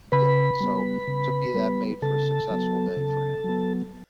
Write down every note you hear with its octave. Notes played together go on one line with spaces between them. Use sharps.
C#3 B4 B5
G3 B3
C#3
G3 B3
C#3 A4 A5
F#3 B3
C#3
F#3 B3